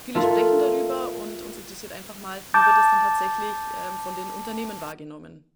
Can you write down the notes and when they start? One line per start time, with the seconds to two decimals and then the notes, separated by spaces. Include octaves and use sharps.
0.15 A3 F4 A#4
2.54 A5 D6 G6 A6